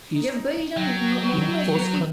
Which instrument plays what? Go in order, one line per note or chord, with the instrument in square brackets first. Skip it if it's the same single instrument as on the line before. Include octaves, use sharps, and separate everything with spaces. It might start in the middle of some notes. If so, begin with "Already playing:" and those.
[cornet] D#4
[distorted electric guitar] F#3 [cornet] G5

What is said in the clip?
եւ բ իրեն մղում ես դեպի Խոսքը